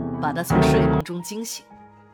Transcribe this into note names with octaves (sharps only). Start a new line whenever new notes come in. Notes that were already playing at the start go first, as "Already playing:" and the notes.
Already playing: E2 C3 E3 A3
D2 C3 D#3 F#3 A3